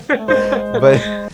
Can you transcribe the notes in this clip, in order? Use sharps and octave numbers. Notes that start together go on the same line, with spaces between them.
A3
G#3 C5